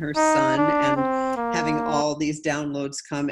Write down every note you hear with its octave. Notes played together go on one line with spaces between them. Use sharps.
D#4
D4
C4
A#3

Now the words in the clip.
her son and having all these downloads come.